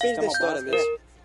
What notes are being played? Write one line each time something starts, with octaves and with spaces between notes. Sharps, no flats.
F5
G6
A#4